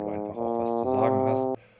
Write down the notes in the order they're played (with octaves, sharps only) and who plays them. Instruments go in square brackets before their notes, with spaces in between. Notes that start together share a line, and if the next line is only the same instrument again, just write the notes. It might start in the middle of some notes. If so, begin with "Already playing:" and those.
Already playing: [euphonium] G#2
A#2
C3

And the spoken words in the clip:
du einfach auch was zu sagen hast